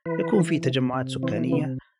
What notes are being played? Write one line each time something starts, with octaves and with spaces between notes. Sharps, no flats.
E3 B4
E3
C3
C3
E3 C4
C3 B3